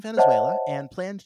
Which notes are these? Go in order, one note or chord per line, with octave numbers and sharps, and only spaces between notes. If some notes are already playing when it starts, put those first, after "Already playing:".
C5 C#5 D#5 E5 F#5 A5